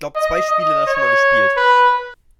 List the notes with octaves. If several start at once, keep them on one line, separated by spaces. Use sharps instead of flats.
D#5
D#5
C#5
B4